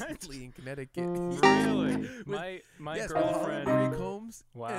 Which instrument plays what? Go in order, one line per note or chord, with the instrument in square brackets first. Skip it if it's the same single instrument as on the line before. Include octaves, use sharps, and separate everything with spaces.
[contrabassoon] F3
[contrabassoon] G#1 [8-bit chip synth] G4 A#5
[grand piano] D#4 E4 C5 D#5 F5
C3 D#4 D#5 C6
A#4